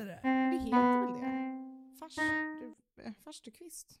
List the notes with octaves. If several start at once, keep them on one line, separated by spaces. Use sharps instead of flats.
C4
B3
C4
D#4